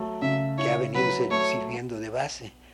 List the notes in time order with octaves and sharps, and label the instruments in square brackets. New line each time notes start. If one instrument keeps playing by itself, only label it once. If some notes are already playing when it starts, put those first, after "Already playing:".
Already playing: [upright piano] F#3 A3
[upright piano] C#3 [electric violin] E5
[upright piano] E4 [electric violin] C#5
[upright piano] F#3 [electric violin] B4
[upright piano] A3 [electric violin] C#5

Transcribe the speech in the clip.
que ha venido sirviendo de base,